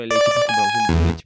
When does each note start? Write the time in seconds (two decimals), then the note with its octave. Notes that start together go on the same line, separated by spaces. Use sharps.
0.11 D5
0.49 G#5
0.89 E2